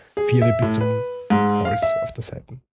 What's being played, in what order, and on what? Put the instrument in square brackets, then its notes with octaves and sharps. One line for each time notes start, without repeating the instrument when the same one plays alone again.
[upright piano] G#4
E5
A2
B4
G#2
F5
E5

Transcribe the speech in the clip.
Viere bis zum Hals auf der Seite.